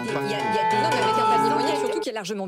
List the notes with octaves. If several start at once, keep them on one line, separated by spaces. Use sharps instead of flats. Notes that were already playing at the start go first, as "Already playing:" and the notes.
Already playing: B4
C#3
A3
B2
B4
F#3 A4
C#3
G#3